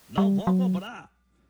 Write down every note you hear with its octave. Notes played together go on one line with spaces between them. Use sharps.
G3
F#3